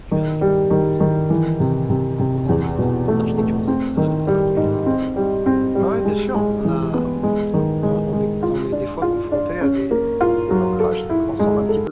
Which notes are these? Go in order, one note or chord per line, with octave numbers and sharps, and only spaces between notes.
D#3
G3
D#3
D#3
E3
C3
C3
C3
E2
B2
A3
A3
C4
D#3
G3
G#2
C4
G3
C4
G3
G#3
G#3
E3
B3
G#3
D#3
G#3
G#3
F4
D4
F4
D4
C#4
A#3
F4
F#3
A4
E4
G#3
A4